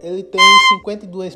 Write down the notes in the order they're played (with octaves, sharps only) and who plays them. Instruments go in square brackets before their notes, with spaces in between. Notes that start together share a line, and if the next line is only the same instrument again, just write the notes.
[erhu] C6